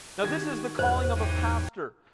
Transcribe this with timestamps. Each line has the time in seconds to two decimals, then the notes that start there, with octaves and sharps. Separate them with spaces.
0.23 D#3 F#4 G4 G#6
0.79 E2 C5
1.16 G#2 E3 F#3 G4